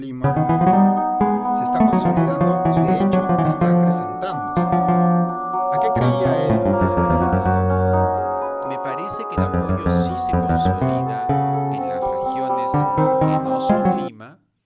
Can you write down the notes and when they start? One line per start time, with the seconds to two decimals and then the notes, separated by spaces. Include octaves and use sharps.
0.24 C#3 B3
0.37 D#3
0.49 E3 B3
0.61 F3
0.67 F#3
0.72 G3 D#4
0.97 D#4
1.20 G#3 B3
1.45 B3
1.68 B3
1.80 A3
1.92 F#3 D#4
2.05 F3
2.17 E3 C#5
2.40 F3 F#4
2.65 E3 F#4
2.77 E3
2.88 F#3 C#5
3.00 G3
3.13 F#3 D4
3.29 F3
3.37 E3 F#4
3.45 D#3
3.61 F3 A4
3.85 D4
4.09 F#4
4.32 D4
4.57 F3 F#3
4.72 F3
4.81 D4
4.88 F3
5.04 D4
5.29 D4
5.53 F#3
5.77 A#3
5.96 A#2
6.01 B2 C#4
6.25 C3 F3
6.49 A2 C#4
6.66 G2
6.73 A#3
6.81 F#2
6.97 F2 A#3
7.10 E2
7.21 F2 F#4
7.33 F#2
7.45 F#2 F#4
7.70 C#4
7.93 D#4
8.17 G#4
8.41 B4
8.65 G#4
8.90 G#4
9.13 G#4
9.37 F#2 B4
9.54 F2
9.62 D5
9.69 F#2
9.86 F2 B3
10.10 F#4
10.33 F2 B3
10.49 E2
10.57 B3
10.65 F#2
10.81 C3 F#4
11.06 A4
11.29 C#3 A4
11.54 A4
11.78 C4
12.02 G3
12.26 C4
12.49 G3
12.74 D3 G3
12.97 D#3 C4
13.21 D#3 C4
13.45 C4
13.69 G#3 F4
13.85 F#3